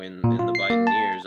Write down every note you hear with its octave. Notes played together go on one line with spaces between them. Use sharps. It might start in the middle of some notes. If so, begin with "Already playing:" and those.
A#2
F4
C7
A#3
A5